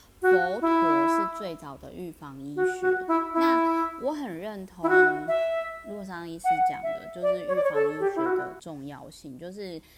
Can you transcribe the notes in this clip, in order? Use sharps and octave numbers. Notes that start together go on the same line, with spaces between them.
F#4
E4
F#4
F#4
E4
E4
E4
F#4
E5
F#5
E5
D5
C#5
D5
C#5
A4
G4
E4
F#4